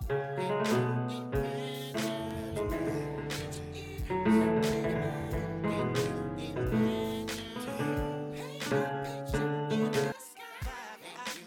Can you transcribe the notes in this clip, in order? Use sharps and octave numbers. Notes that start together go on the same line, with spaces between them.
C#3 C#4
F#3
G#3
A3
B2 B3
C#3 C#4
A2 A3
G#2 G#3
E3
D3
D3
F#3
A2 A3
E3
D3
D3
E3
D3
E3
G#2 G#3
B2 B3
C#3 C#4
B2 B3
A2 A3
B3
C#4
D3 D4
D4
C#3 C#4
D3 D4
A3
B3
C#3 C#4